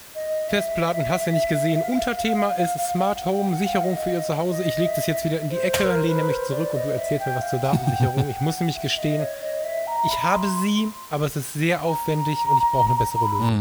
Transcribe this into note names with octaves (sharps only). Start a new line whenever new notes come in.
D#5
E5
F5
F#5
G5
F#5
F5
D#5
D#5
D#5
E5
C5
A#4
B4
C5
D5
D#5
E5
G5
F5
F#5
G5
F#5
E5
D#5
C#5
D#5
E5
A#5
B5
C6
A#5
B5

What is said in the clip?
Festplatten, hast du nicht gesehen. Unterthema ist Smart Home, Sicherung für Ihr Zuhause. Ich lege das jetzt wieder in die Ecke, lehne mich zurück und du erzählst mir was zur Datensicherung. ich muss nämlich gestehen, ich habe sie, aber es ist sehr aufwendig und ich brauche eine bessere Lösung.